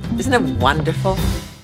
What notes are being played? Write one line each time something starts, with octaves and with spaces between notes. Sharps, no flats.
A#3
G2
C4
F#2
D2
C#3
C3
A1
A#1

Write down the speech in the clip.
Isn't it wonderful?